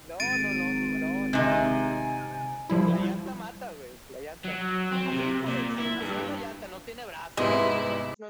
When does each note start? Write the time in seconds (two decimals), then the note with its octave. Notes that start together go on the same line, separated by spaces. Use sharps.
0.20 G#1 A6 D7 D#7
1.33 C3 D#4 G#5
2.70 F3 G3 E4
4.44 F#3
4.92 C4
5.12 C3
5.48 A#2
5.79 E4
6.02 G2
7.37 G#2 C3 G#3 B3 E4